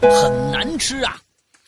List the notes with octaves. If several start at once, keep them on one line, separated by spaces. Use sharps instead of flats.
G#3 B4 E5 G#5